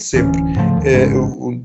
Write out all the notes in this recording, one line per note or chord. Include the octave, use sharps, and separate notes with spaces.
D1 E3 C#4
G#2 C#3 F3 A3
D#2
A1 G#2 C#3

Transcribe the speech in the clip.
sempre: uh,